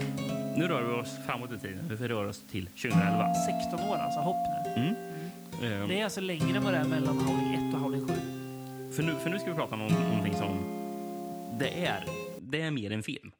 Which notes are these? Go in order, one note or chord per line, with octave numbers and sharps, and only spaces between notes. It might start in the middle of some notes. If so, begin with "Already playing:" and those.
Already playing: C#3 G#3 C4
C#5
E5
F3 A#3 C#4 F5
E5
F5
G4
A#4
C3 G3 C4 C5
C#5
C5
A#4
G4
G#4
F4
G4
E4
F3 G#3 C#4 E4
F4
G4
G#4
C5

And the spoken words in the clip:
Nu rör vi oss framåt i tiden. Vi rör oss till 2011. 16 år alltså, hopp nu. Mm. Ehm, Det är alltså längre än vad det är mellan Howling 1 och Howling 7. för, nu, för nu ska vi prata om någonting som... Det är, det är mer en film.